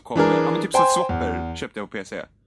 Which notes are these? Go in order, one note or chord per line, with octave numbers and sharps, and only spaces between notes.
E3 D4 G#4 A#4
C5 G5 G#5 C6
E2